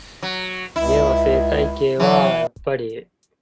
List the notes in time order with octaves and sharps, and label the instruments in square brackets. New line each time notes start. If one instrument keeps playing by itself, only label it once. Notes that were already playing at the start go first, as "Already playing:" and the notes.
[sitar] F#3
[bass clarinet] C#2 [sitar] E4
[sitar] E3 [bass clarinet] F#3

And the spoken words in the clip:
家は生態系はやっぱり、